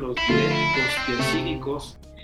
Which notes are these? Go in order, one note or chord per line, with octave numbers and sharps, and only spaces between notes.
E4
D3 F3 A3 F4
E4
D4
D4
C4
C3 A3